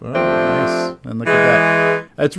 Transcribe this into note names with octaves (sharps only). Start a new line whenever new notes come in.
F3 A3 C4 D4 G4
E3 G#3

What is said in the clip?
Oh, nice. And look at that. It's